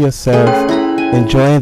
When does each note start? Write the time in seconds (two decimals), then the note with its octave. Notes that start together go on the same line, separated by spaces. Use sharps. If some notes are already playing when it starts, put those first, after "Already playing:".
0.33 A3 G#4
0.47 C#4 C#5 G5
0.69 E4 A#5 B5
0.98 G#5